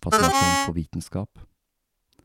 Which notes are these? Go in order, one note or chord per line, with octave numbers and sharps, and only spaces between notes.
A3
G#3
C4
G4
C#4